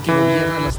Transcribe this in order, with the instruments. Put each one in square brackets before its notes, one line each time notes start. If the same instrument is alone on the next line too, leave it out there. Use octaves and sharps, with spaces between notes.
[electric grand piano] E3